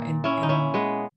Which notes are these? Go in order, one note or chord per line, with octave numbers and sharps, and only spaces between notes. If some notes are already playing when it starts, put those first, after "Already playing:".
Already playing: A#2 A#3
C#4 E4
D#4
C#4 E4
G#3 B3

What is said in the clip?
En, en